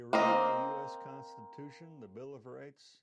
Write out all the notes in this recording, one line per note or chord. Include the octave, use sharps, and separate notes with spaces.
A#3 C4 D#5